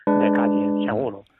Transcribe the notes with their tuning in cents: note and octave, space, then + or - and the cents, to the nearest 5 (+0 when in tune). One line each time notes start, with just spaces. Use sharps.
G#3 +0 D4 +0 B4 +20